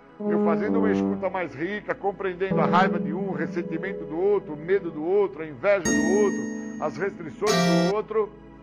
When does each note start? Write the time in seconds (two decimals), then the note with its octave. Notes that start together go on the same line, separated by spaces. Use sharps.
0.20 G#3
0.64 G2
2.50 E3 F#3 G#3 G#4 B4 D5
5.85 A3 B3 D4 A#5
7.47 F3 A#3 G4 E5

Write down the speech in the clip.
eu fazendo uma escuta mais rica, compreendendo a raiva de um, o ressentimento do outro, o medo do outro, a inveja do outro, as restrições do outro,